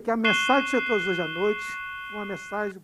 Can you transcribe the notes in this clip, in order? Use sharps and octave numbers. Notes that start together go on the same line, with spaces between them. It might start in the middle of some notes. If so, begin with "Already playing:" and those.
C#6 F#6 C7 D#7 E7 G7